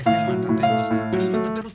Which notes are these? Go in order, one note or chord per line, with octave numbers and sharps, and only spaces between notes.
A2 F5
F#3
A2
F5
A3
A2
F#3
A3